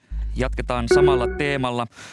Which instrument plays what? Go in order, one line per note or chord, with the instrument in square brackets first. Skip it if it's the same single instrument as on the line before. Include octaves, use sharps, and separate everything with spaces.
[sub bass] G#1
B1
[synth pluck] F#4